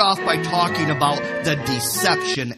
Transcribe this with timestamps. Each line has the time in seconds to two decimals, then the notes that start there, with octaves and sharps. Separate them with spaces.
0.17 E3 A3 B3 F#4
0.66 G#2 F#4 E5
1.03 F3 A#3 C4 D5
1.62 A#2 G#4
1.94 A3 F#4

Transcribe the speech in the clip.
off by talking about the deception